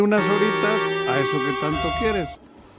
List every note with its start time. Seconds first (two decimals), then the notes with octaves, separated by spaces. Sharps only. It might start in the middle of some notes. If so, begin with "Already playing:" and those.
0.18 E3 D#4 F#4 G4 A#4 C#5 A5
1.16 C#6
1.72 G#1 D2 E5 F5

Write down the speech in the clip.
unas horitas a eso que tanto quieres.